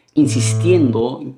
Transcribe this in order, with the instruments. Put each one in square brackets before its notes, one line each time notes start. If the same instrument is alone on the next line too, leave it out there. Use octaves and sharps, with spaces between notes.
[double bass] A2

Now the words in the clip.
insistiendo